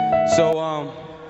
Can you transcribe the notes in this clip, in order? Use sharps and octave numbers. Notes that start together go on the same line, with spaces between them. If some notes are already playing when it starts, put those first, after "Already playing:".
Already playing: D#3 A3 F#5
E5
E5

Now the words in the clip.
So um,